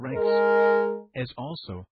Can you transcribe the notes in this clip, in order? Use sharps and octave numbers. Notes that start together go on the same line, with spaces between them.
G#3 A#4